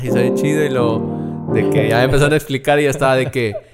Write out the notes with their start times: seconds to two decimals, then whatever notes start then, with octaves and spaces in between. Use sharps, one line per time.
0.07 C2 A#2 G3 C4
0.77 G2 D#3 A#3 F4
1.48 F2 D3 G3 D4